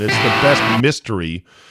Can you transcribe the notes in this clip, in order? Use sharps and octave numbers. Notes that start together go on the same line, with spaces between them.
A2 G4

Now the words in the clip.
It's the best mystery